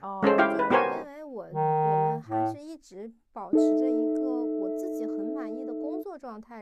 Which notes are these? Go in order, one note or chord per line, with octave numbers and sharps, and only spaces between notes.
G#3 C#4 A4 C5
E4 G4 F5 G5
B4
B3 G4 A#4 C5 C#5 G#5
D#3
A2
D#4 A4 E5